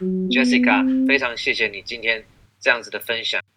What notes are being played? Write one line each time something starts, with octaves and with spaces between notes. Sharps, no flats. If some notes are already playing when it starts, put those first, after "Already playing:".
Already playing: F#3
B3
C4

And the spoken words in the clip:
，Jessica，非常谢谢你今天 这样子的分享。